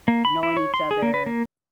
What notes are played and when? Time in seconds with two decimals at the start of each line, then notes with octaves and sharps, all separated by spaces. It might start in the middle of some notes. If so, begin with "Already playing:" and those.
0.08 A#3
0.25 B5
0.43 E4
0.57 C#5
0.74 C6
0.91 G#4
1.02 A#3
1.14 B4
1.26 A#3